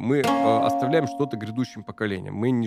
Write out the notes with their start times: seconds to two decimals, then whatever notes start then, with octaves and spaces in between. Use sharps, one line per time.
0.24 A#3 C#4